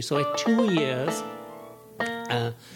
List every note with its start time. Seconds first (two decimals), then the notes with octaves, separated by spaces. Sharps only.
0.15 D4 D5
0.34 A4
0.46 A#3 A#4
0.58 C5
0.68 A#4
0.77 A3 A4
1.08 E3 A3 A#3 D4 A4
2.00 A#3 A#4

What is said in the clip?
So at two years, uh,